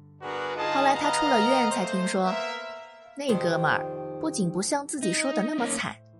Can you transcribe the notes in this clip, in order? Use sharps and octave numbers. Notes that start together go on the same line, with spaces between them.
D4 F#4 G#4 A#4 B4
D#4 F4 G#4 D#5 A5
B3 B4 D#5 F5 A#5
A3 C5
A#3 B3 A#4 E5
F2 D#3 G3 C5
D#4
A#3 C#4